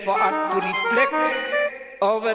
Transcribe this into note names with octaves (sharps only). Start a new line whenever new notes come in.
A4
D#4
F#4
G#5
C6
A#4
C#5
D#4
F#6
D5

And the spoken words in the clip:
for us to reflect over